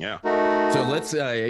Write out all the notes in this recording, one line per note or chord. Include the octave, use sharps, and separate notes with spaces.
A3 D#4 F#4 A#4